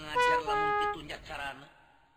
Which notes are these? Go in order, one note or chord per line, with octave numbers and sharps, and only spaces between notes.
B4
G#4